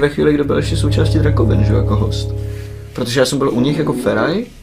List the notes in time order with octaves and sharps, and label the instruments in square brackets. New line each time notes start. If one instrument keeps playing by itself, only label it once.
[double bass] C#2 G#2
[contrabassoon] D#2
F#1
B2
C#3
G#2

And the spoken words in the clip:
ve chvíli, kdy byl ještě součástí Drakovin, že jo, jako host. Protože já jsem byl u nich jako Feraj